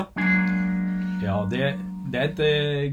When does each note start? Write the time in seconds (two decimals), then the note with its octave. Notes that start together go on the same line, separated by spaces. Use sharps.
0.16 F#3 G#3 A#3 D4 G#5